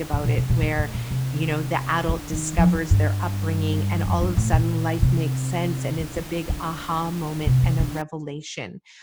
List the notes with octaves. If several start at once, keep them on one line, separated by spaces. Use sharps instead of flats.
A2
A#2
C3
A#2
A#2
A2
A#2
C3
D3
D#3
F3
D#3
G2
F2
G2
A2
A#2
C3
D3
D#3
D3
C3
C3
D3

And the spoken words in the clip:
about it where you know the adult discovers their upbringing and all of a sudden life makes sense and it's a big aha moment and a revelation.